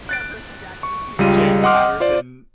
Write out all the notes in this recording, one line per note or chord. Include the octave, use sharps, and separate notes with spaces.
F#6 A6 D7
C#6
C#2 G3 G#3 F4 D#7
D#5 F#5 C6 D6 F6
F4 C5 D5